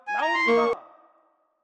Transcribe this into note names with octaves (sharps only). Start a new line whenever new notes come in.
G#5
A#5
C6
A#3 C#6